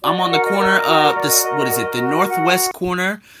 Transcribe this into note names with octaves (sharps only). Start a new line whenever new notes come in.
F#4 D5
D#5
A#4 F#5
D#5
D5
A#4 D#5
F#4
F#4 D5
D#5
A#4 D#5
D#5
A#4
F#4
F#4 F#5